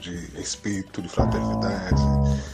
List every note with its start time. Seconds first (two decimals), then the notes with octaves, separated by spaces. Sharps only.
1.19 A1
1.91 C#2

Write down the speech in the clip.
de respeito, de fraternidade,